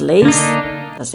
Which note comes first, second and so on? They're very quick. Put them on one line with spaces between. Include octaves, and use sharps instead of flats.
D3 A#3 D#4 D4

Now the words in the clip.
leis, das